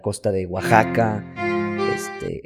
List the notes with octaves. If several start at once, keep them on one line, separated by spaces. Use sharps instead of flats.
F2 C3 F3 F4
G#2 F4
F3
G4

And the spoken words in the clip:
costa de Oaxaca. Este,